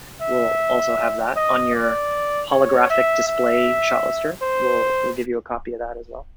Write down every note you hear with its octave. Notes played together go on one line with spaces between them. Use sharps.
E5
D#5
D5
C#5
E5
E5
C5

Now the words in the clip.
We'll also have that on your holographic display shotlister. We'll we'll give you a copy of that as well.